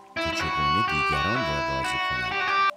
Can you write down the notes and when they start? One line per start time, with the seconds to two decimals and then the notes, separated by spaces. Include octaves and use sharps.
0.17 E4
0.33 E4
0.41 F#4
0.88 G4
1.12 F#4
1.36 E4
1.84 F#4
2.31 G4
2.40 F#4
2.47 G4